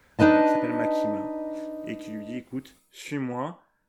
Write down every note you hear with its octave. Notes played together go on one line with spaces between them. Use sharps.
D4 D#4 B4 D#5 A5